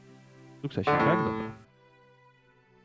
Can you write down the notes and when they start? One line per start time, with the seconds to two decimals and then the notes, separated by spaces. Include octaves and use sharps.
0.87 D3
0.93 F2
1.00 A2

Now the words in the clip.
Sukcesik, tak? Dobra.